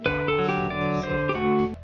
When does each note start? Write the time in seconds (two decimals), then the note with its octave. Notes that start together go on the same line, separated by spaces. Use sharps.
0.06 D3 B4
0.28 A4
0.38 F#3
0.49 G4
0.70 D3 D5
1.03 D3 C5
1.29 G4
1.35 A3 F#4